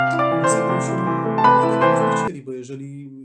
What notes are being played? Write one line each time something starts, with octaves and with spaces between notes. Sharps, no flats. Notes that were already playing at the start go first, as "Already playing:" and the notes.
Already playing: C3 F5 F6
E4
D5 D6
E3
C5 C6
A3
C3
E4
E3
A3
A5
C3 B4 B5
E4
E3 C5 C6
A3